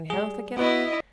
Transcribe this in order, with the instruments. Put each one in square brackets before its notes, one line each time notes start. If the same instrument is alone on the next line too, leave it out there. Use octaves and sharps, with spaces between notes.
[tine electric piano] G3 G#4
[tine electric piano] B3 F#4 B4 [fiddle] E4 [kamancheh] D#5